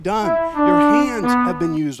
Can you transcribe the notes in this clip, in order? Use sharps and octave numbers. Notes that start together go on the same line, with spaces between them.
E4
D4
B3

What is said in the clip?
done? Your hands have been used